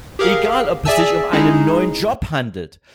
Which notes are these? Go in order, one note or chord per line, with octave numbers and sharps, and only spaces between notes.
G4 G#4 A#4 F5 F#5
G#4 D5 E5 G#5 A5 E6
G#3 C#4 D#4 E4 G#4